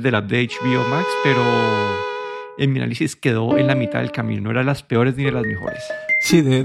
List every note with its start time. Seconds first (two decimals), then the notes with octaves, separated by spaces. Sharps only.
0.53 G#4 B4
3.51 D4
5.25 A4
5.44 A#6
5.67 D#5
5.90 D#5
6.09 C7
6.30 D#4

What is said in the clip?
del app de HBO Max, pero en mi análisis quedó en la mitad del camino, no era las peores ni de las mejores. Sí, de,